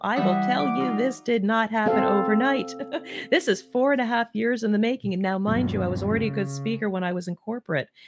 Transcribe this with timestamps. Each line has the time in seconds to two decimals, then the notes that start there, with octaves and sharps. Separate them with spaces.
0.16 E3 G3 E5 F#5 D#6
0.59 D6
0.80 D#4 F4
1.86 C4 A4 F5
5.47 D#1 G2 B2 F#3
6.10 C#3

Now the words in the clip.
I will tell you, this did not happen overnight. this is four and a half years in the making. And now, mind you, I was already a good speaker when I was in corporate,